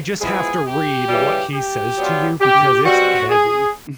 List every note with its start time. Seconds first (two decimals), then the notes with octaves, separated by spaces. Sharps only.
0.20 F3 G#3 B3 E4 G#4
0.65 G4
1.09 C#3 E3 G3
1.52 G4
1.97 F#3 B3 D4 F4
2.41 G4
2.85 B2 G3 C4 F#4
3.29 G#4